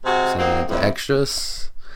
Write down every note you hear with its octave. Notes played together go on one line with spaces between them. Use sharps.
C3 G#3 F#4 G#4
A#3 C4 D#4 F#4
F2 A2 C3 F3